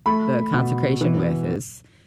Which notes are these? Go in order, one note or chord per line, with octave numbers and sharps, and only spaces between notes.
A3 B5
B2
E3